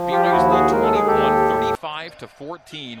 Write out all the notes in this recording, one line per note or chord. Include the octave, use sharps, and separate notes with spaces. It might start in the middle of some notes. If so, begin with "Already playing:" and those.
Already playing: F3
F4 G4
F4
D#2 E4 F#4
F#4 G#4
G#3 A#4
A4
G#4
D#2 G4 A4
A2